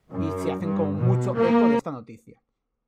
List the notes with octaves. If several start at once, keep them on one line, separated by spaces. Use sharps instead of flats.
F#2
G2
B2
A#3